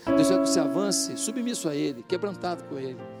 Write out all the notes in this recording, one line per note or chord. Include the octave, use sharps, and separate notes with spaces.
C#4 E4